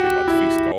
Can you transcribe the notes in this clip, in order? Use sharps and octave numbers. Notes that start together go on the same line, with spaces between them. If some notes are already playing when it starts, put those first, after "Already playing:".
Already playing: F#4 G4
E4